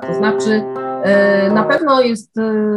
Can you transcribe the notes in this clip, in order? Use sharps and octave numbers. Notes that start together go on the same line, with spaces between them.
C3
C3
C4
F#3
D#3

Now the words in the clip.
To znaczy, na pewno jest y,